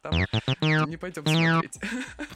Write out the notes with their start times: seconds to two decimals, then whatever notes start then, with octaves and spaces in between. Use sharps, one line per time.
0.12 E2
0.19 F#2
0.33 A2
0.48 C3
0.62 D#3
1.26 D#3
1.34 E3